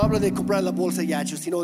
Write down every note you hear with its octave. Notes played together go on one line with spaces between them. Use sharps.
D#3 F#3 B3 C#4